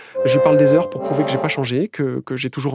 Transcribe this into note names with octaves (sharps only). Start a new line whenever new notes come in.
G2 C5
C#3 G3 A3 C4 C#5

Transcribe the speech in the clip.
Je lui parle des heures pour prouver que j'ai pas changé, que, que j'ai toujours